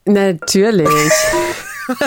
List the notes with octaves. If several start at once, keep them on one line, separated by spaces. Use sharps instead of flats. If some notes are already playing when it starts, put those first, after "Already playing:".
B4
D6
D#5
F4